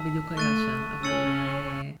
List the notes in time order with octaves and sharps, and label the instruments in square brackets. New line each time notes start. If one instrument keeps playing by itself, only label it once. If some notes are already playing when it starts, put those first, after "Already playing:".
Already playing: [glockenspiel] A5 E6 B6
[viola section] A3 [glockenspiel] C#6 F#6 A6 D#7
[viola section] C#4 [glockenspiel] E6 A6 C#7 F#7